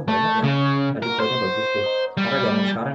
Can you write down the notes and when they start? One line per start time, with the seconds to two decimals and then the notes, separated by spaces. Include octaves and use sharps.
0.08 A3
0.44 C#3
1.02 A#4
1.20 C5
2.17 G3